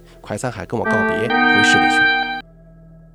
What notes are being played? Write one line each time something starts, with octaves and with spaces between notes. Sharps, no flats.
A3 G4
D#3 B3 D#4 G5